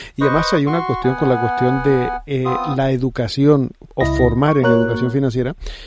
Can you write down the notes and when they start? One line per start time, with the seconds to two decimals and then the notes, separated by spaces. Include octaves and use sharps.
0.21 B4 C5 D#5 C#6
0.67 F#4 C6 C#6
1.04 B3 F#5 G#5
2.45 B3 C4 F4 D#6
4.00 C#2 E4 D#5 B5 A#6
4.48 C#6
4.62 A#3 F#4 A#4 C#5 F#6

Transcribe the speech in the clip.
Y además hay una cuestión con la cuestión de eh, la educación o formar en educación financiera